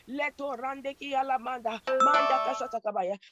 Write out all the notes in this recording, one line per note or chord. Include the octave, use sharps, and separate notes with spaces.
C4
E6
A3 D5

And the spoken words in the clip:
Leto randeki alamanda. Manda kashata kabaya.